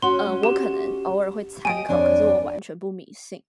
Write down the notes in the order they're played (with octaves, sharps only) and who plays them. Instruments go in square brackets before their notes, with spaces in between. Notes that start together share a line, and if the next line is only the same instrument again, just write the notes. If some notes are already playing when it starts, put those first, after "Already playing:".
[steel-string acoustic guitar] C#4 F#4 [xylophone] C6
[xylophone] G4
[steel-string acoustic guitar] G4 D#5 [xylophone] G#5 D7
[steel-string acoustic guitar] F2 D4 C#5 [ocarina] D5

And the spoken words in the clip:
呃，嗯我可能偶尔会参考，可是我完全不迷信。